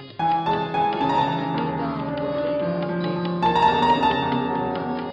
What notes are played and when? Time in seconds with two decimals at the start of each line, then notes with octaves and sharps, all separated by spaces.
0.19 E3 G#5
0.46 G#3 A5
0.74 E3 G#5
1.01 C#3 A5
1.09 A#5
1.18 A5
1.28 E3
1.54 D#2
1.80 C#3
2.08 D4
2.35 D4
2.61 F3
2.89 F3
3.16 F3
3.42 A#3 A5
3.55 A#5
3.62 A5
3.69 E2
3.82 A#5
3.96 C#3
4.03 A5
4.22 E2
4.50 F#3
4.76 E2